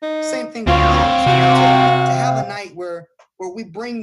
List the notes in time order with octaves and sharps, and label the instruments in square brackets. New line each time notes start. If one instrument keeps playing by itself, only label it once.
[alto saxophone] D#4
[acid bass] D2 [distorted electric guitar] C4 C#5 [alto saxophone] F4 [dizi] F5
[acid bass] C3 [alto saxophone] F#4